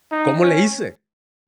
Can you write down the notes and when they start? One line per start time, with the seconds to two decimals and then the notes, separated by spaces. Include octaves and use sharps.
0.12 D#4
0.43 C#4